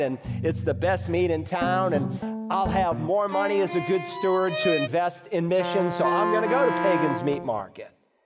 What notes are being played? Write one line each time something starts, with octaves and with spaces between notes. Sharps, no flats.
F#2 A#2
C3 G#3 C4
A2 C3 F#3 G3
A3
C2 F#2 A3
A#2
D4
F4
B5
D#5
F3
F4
E4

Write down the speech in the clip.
and it's the best meat in town. And I'll have more money as a good steward to invest in missions, so I'm going to go to Pagan's Meat Market.